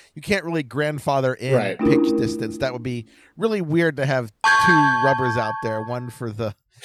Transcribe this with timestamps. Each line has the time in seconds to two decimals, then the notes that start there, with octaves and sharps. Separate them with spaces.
1.79 A3 C#4 D4 E4 F4 A#4
4.44 A5 C#6 G6 G#6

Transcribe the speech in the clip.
You can't really grandfather in Right. pitch distance. That would be really weird to have two rubbers out there, one for the